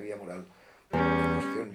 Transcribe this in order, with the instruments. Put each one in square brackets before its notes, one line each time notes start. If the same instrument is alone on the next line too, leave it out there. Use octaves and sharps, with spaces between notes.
[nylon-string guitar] E2 [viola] G3 C#4